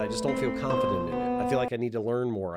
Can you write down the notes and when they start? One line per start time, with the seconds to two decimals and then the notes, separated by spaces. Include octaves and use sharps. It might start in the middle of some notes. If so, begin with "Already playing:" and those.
Already playing: A3 B4
0.28 C4
0.70 B2 C5
1.12 B3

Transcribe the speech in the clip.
I just don't feel confident in it. I feel like I need to learn more.